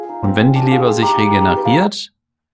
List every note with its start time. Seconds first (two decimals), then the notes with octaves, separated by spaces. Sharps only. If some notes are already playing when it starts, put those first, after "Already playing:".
Already playing: F4 G#4
0.09 D#4
0.24 C4
0.40 G#3
0.55 D4
0.62 G4
0.71 G#3 F4
0.87 G#3
1.02 D#4 G4
1.18 D#4
1.33 D#4
1.49 G3
1.57 B4
1.65 F3 F4 G#4